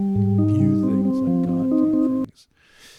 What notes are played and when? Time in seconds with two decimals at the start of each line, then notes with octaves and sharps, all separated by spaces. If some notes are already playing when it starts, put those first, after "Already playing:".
Already playing: G3
0.15 G#2
0.38 D#4
0.60 G3
0.83 C4
1.05 C4
1.27 F3
1.49 C4
1.71 D#4
1.93 C4